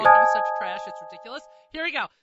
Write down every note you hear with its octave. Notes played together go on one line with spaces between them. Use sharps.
C5 D#5 G#5 A5 D#6 G#6